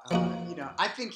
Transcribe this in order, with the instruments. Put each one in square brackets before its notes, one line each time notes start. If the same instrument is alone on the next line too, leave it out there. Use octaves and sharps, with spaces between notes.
[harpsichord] F3 A#3 D#4 F#4